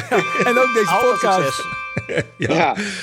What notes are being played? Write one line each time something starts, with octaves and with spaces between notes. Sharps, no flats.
C5 D6